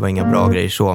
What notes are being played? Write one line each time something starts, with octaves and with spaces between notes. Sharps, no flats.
G2 A#3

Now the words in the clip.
var inga bra grejer så.